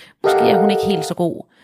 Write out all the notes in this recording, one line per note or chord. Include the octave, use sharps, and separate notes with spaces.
G4 A4 A#4 D#5 F5 F#5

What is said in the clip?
måske er hun ikke helt så god.